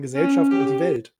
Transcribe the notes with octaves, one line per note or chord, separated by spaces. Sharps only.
C#4
G4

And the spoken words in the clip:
Gesellschaft und die Welt.